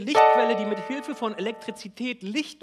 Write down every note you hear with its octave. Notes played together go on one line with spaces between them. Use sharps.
A4 D5 D#5 F#5 A5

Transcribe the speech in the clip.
Lichtquelle, die mit Hilfe von Elektrizität Licht